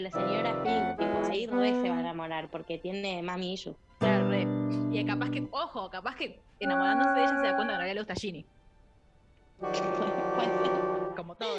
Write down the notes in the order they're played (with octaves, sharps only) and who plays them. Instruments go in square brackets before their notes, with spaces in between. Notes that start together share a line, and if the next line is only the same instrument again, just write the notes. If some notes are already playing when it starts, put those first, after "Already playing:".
[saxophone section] C3 D#3 F3 B4 D5 E5
F2 A3 C#4 F#5
F#3 G#3 B3 E4 F4 G#4
B3
[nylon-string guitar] B2 G3 D4 A#4 E5
[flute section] C#4 G5 F#6
[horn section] D#3 F3 F#3 F#4 G4 D5